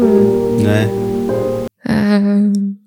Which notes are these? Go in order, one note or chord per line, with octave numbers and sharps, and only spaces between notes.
G3 G4 A#4
A#2
A#3
A#2
A#2
G3
A#2
A#3
A#2 G#4 C5
A#2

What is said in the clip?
euh, Ouais. euh,